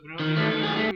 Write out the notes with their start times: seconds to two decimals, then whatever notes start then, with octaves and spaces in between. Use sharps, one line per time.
0.20 D#3
0.36 E3 A3
0.51 D#3
0.63 F#2 G#4
0.76 A3